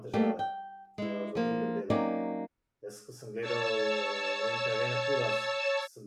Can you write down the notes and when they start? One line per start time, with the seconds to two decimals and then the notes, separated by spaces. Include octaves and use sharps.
0.13 G3 A3 A#3 G4
0.39 G5
0.98 G#3 E4
1.35 F3 A#3
1.90 F#3 A#3 C4 C#4 D#4 D5
3.41 C#5 A5 E6